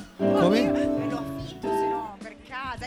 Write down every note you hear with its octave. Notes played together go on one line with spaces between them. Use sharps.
A#3 C4 D4 E4 G4
C#3 E4
D#4 E4 G4 A5